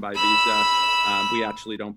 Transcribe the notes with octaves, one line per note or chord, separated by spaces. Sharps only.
B5 E6